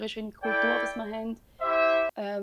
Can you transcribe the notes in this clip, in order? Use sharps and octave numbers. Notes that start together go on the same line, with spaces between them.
E4 A4 D5 G5
E4 G4 C5 E5